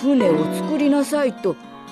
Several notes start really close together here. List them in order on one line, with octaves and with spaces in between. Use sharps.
B4 D4 F#3 E4